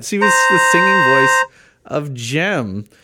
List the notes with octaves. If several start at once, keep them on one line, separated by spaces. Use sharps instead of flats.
C5 A#5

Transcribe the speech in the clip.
she was the singing voice of Jem,